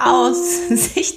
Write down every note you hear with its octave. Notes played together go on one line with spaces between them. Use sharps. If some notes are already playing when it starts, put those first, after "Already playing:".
F4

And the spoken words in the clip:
aus sich